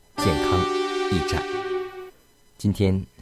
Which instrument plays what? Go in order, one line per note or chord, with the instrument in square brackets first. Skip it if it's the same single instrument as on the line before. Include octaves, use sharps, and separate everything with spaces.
[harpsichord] D4 D5 [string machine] F#4 [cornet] G4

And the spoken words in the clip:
健康驿站。今天